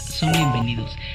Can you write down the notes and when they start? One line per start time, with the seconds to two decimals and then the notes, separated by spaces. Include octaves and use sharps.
0.22 F5
0.27 D3 F#5
0.41 C6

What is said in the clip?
son bienvenidos,